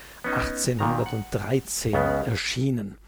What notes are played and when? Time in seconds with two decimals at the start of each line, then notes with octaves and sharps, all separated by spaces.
0.24 B3 C#4 D#4
0.79 A#2 D#3 A#5
1.06 F#5
1.93 C#2 C#3 B3